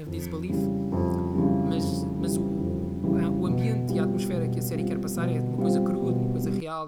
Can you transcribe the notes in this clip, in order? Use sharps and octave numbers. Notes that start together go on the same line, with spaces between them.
F2
C#3 E3 G3
F2
C#3 E3 G3
F2
C#3 E3 G3
F2
C#3 E3 G3
B2
G3 C4 F4
B2
G3 C4 F4
B2
G3 C4 F4
B2
G3